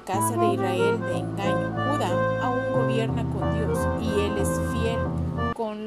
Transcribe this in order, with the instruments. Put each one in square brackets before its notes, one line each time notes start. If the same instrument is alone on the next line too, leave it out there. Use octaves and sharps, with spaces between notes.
[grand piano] A2 [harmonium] E4
[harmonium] F4
[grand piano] C4
[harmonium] G4
[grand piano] F3 [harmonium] A#4
[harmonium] C5
[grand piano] A1
[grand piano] A1 [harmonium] C5
[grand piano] A2 [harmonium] D5
[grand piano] A1 [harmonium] C5
[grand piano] C4
C3
E2
[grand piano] E2 [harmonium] D5
[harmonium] A#4
[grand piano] F1 [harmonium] C5
[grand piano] F1 [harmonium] C5
[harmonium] D5
C5
[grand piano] E2
F1
E2
[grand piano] A#3 [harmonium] D5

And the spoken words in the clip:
casa de Israel de engaño. Judá aún gobierna con Dios y él es fiel con